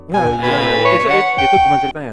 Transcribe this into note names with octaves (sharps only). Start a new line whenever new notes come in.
G#5
B4
C#5
F#5
G5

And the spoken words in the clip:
Nggak, Oh, iya, iya, iya. itu, kan? itu, itu gimana ceritanya